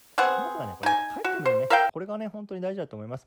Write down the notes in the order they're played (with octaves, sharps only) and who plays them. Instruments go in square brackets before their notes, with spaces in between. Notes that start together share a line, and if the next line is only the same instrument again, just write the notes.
[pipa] B3 C4 G#4 F#5
D#4 G#5
F#4
C5
A#4 E5 F5 G5